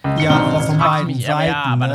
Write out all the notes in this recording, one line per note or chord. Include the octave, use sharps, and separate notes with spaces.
C#2
G1 C#7 G7
B1 G#2 C4 D4 F6 G7
A1
B5 C#6 D#6 E6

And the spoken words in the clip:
Ja, also aber von beiden Seiten, Ja, aber ne?